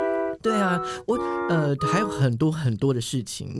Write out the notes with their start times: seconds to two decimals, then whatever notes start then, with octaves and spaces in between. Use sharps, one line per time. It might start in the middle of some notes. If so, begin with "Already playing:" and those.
Already playing: E4 G4 B4
0.45 F#4 B4 E6
1.12 C#4 F4 A#4 D6
1.79 D#4 G#4 B4 D#6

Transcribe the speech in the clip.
对啊，我呃还有很多很多的事情。